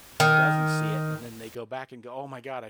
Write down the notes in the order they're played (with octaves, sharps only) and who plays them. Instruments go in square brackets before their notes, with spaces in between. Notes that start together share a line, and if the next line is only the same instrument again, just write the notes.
[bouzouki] D#3